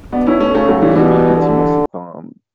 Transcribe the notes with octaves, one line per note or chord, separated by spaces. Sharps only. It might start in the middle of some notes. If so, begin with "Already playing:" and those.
B2 B3 D4
C#4 E4
A3 C#4
C#3 A3 C#4
F#3 A3
E3 G3
B2 E3 G3
D3